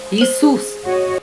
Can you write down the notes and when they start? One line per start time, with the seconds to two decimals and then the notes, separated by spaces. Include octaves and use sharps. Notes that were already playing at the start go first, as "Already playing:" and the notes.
0.18 C5 F#7
0.85 F#4 C#5 D#5